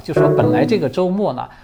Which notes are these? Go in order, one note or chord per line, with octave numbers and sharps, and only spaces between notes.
D3 D#3 F#3 E4 F#4
A#2 D#3 B3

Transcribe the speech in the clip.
就说本来这个周末呢，